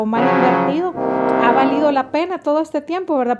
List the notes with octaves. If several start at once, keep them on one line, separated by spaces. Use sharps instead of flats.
C#3 F3 F#3
C2 C3 D#3 A#3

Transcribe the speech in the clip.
O mal invertido. ha valido la pena todo este tiempo, ¿verdad?